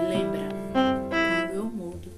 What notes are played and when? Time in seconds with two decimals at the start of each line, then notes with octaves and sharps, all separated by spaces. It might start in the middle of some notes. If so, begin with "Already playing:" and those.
Already playing: E4
0.15 G3
0.75 C4
1.12 E4